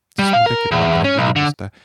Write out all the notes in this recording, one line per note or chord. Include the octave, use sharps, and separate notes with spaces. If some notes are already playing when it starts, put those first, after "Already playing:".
G3
F5
A#4
E2
C#4
B1
D3